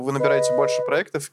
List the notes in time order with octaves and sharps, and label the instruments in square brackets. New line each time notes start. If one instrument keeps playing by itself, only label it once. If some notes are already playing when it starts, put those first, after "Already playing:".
[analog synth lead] B4 [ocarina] D#5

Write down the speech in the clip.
вы набираете больше проектов